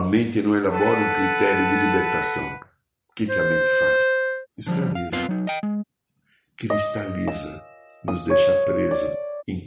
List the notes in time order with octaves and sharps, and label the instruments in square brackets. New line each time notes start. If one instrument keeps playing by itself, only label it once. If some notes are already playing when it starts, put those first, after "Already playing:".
[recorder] A4 [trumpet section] B4 F#5 [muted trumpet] A5
[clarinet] C5
[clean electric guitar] D3 F3 G3
F5
F#2 B3 C4 F4 F5 C6
F#3 D#4
D#5 G5
G#3
[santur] D#5
E6
D#6
C#5
D5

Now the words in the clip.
mente não elabora um critério de libertação. que, que a mente faz? Escraviza, cristaliza, nos deixa preso em